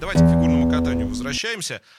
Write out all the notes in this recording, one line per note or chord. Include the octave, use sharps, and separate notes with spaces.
E2